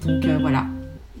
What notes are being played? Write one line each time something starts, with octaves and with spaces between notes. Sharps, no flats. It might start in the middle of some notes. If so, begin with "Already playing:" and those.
Already playing: F2 D#3
C4
C4
C4